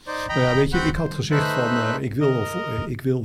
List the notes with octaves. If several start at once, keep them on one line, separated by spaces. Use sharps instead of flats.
D#4 C5 D5
D#5 G5 A#5 B5
C4 F#4 F#5 B5 G6
C5
A3 D#4 B4 C5 E5 F#6
A#4 D#5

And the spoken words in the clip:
Nou ja, weet je, ik had gezegd van, eh, ik wil wel, voor, ik wil